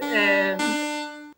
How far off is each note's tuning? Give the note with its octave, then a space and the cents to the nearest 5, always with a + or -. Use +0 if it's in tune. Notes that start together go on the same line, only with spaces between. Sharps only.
D4 -20
D4 +25